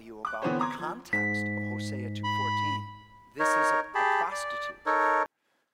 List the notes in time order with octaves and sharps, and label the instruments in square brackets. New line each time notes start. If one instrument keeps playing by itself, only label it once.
[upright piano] D6 F#6
D3 E3 B3 C4 C5 C#5
A#5 C6 D6 D#6 G#6
F3
[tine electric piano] G#2 [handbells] B6
[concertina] B5
[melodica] D#4 A#4 C#5
G4 G#4 A5 B5
D5
D#4 A4 A#4 C#5